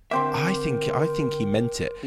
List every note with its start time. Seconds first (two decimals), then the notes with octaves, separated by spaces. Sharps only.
0.11 D3 C4 A#4 C5 E5 G5 D6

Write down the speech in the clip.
I think I think he meant it.